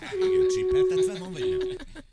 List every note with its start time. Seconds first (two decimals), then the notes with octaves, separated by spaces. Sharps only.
0.11 G#4
0.15 F#4
1.37 F#4